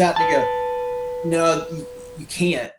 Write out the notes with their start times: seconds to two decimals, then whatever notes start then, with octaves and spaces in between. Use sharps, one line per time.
0.16 B4 A5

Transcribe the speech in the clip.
out. And you go, no, you, you can't.